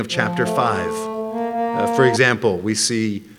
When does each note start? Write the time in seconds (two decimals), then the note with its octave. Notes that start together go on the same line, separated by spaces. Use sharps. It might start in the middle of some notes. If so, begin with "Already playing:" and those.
0.10 F3
0.43 A3
1.31 A#3
1.53 A#3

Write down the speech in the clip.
of chapter 5. Uh, for example, we see